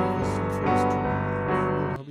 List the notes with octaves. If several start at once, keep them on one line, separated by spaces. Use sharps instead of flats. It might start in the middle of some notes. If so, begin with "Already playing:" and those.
Already playing: G1 G2 F#3 B3 F#4
G1
G2 F#3 B3 F#4
G1
G2 F#3 B3 F#4